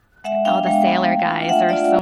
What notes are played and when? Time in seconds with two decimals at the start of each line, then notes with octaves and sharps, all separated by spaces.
0.24 G#3 E5 F#5
0.45 B3 D4 F5 G5
0.67 G#3
0.87 B3 D4
1.07 A3
1.28 D4 F4
1.49 A3 E5 F#5
1.69 D4 F4 D5 E5